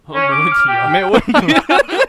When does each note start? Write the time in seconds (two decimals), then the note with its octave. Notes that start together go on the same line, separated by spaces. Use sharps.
0.15 C#4
0.31 D6
0.52 F6
0.69 G4
0.90 G5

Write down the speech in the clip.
哦，没问题啊。没有问题。